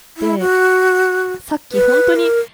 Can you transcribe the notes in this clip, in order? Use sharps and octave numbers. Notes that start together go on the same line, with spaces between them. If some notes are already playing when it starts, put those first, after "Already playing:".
E4
F#4
B4
A#4